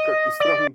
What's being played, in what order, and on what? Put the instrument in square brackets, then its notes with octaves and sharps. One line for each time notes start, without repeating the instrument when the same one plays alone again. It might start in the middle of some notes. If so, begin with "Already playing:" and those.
Already playing: [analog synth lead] D#5
D5